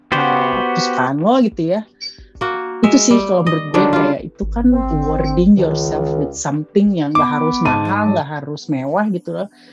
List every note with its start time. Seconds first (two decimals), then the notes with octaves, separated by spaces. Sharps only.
0.12 B3 F#4 G4 C5
2.41 A#3 F#4
2.84 G#3 E5
3.11 G3
3.46 D#5
3.74 D3 D#3 F#3 D4
3.93 G3 F4
4.42 G#1
4.73 C4
5.58 C#2 D#3
7.15 B3 D6
7.65 G#2 A5 D#7
8.06 F#3